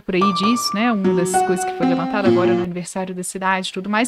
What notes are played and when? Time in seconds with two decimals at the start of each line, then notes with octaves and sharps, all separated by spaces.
0.21 D6
0.43 D6
1.04 F#3
1.34 F#4
1.83 C4
2.25 A#2
2.45 A#2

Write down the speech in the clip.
por aí disso, né? Uma das coisas que foi levantada agora no aniversário da cidade e tudo mais.